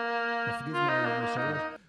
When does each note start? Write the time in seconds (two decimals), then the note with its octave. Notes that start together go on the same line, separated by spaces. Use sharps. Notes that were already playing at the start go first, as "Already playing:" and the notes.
Already playing: A#3
0.74 F4
0.89 D#4
1.05 A#3
1.21 A#3
1.37 D#4
1.53 D#4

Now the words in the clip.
מפגיז משלוש. כן.